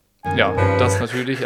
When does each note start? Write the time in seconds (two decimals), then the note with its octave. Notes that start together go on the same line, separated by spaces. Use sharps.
0.24 F#2 D#3 C4 G#5
0.57 G2 F3 G3 C#4 B4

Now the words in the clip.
Ja, das natürlich.